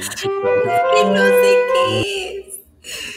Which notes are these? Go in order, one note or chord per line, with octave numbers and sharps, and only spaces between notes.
G4
B4
F5
C5
G3
B4
C5
A2